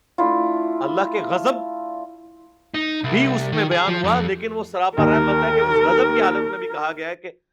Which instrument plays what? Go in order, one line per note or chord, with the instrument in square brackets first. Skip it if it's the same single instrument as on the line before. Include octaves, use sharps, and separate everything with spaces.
[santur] A3 D4 E4 F4
[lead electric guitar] D#4
C2
D#3
G#4
F3
F2
[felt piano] D#2 [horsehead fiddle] A#4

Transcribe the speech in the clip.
اللہ کے غضب بھی اس میں بیان ہوا، لیکن وہ سراپا رحمت ہے کہ اس غضب کی حالت میں بھی کہا گیا ہے کہ